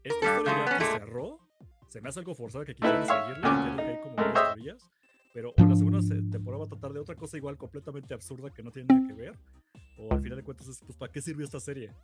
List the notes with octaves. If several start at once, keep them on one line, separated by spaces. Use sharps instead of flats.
A#4
G2 G3 A4
C#3 G#3 A3
B3 C#4
A#2 G#3 A3
A3 D#4 E4 B4
C#5 E5 F5
D2 A#2 C#4 D6
D#4
G#3 A3 A#4
C5 C#5 D#5 E5 D#6 E6
G#2 F3 C#4 D4
C4
C#2